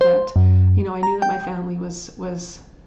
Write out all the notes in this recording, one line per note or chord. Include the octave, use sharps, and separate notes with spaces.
C5
F#2
A#5
G5